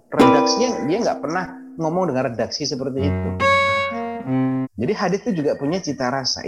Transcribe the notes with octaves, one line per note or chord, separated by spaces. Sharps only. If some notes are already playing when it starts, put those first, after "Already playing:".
C4 E4 A#4 B4 D5
F#2
C#5
A#3
C3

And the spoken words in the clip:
Redaksinya dia nggak pernah ngomong dengan redaksi seperti itu. Jadi hadis itu juga punya cita rasa.